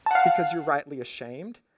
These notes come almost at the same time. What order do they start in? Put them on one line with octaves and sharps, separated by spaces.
A5 F#5 F5